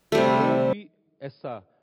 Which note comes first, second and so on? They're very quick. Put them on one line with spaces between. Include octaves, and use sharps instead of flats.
A3 G3 C3